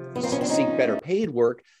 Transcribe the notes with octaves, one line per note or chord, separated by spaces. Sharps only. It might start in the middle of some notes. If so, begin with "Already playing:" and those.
Already playing: C3 F3
B3
A#3 C4
B3 C#4
C4 D4
C#4 D#4
A3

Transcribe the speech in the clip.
seek better paid work,